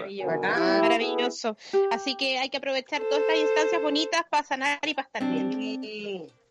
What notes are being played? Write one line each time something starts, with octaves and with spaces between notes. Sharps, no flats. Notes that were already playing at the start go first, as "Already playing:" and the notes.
B1 D3 B3 F#4 A#4 G#5
E4 G4
B3 E4 F#4 G#4 A4 B4
G4
A4 C5
C4 D4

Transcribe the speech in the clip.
maravilloso. Bacán. Maravilloso. Así que hay que aprovechar todas estas instancias bonitas para sanar y para estar bien. Sí,